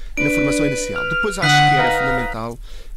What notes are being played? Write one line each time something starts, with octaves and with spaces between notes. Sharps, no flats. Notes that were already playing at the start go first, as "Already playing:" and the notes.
D4 B4 D7
F6
D3 F#5 D#6 F#6 B6
D#4 B4 F5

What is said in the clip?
na formação inicial. Depois acho que era fundamental